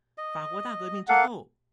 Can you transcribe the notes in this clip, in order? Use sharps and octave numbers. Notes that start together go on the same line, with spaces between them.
D#5
A#3 A4 F5 F#5